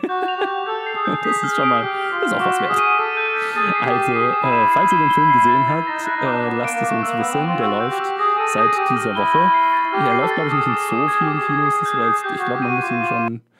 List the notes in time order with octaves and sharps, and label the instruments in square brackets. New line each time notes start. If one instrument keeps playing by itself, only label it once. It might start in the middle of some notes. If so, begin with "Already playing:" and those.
Already playing: [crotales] D6
[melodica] F#4 [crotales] G6
[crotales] F7
[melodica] G4
[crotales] G6
[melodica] A4 [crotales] G6
[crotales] C7
[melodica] G#4
[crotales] G6
[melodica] G#4 [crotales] B6
[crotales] F6
D7
[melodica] G4 [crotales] F6
[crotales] F6
[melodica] F4
[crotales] F6
[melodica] F#4 [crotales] D6
[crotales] B6
[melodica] G#4
[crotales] D#7
[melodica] A4 [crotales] B6
[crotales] G6
B6
[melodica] G#4 [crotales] A6
[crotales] C7
[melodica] G4
[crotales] E7
[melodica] G#4 [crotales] C7
[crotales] E7
[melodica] E4
[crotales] E7
C7
G7
G7
C7
A6
A6
[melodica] D#4 [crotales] A#6
[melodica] E4 [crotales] F#6
[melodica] D#4
[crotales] D6
[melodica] D4
[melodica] B3 [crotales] D6
[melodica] A#3
[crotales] D7
[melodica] A#3
[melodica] A3 [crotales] D6
[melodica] A#3 [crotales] E6
[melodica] B3 [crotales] E6
[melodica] C4
[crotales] C#6
[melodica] F4
[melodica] F#4 [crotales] E6
[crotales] G6
[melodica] G4
[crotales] E6
[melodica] G#4 [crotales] A#6
[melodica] A4 [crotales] D#7
[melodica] G#4 [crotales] A#6
[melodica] G4 [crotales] A#6
[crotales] F6
[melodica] E4 [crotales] G7
[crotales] C#6
C7
A6
[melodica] G4 [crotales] F6
[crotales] C7
[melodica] A4
[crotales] A6
[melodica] G#4 [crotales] D6
[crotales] D6
D6
[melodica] G#4 [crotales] G#6
[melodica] G4
[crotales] D6
[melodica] G#4
[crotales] D6
C7
G6
C7
[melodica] G4 [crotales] G6
[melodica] F#4
[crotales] G6
[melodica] G4
[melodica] F#4 [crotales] D#7
[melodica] F4 [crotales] D6
[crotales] D6